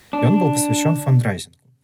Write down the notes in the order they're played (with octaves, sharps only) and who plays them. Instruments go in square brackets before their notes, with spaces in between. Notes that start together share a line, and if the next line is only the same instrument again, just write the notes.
[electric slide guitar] D4